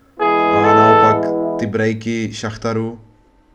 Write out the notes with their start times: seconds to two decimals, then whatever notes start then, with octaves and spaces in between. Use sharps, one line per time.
0.20 E3 G#3 B3 E4 G#4
0.64 A4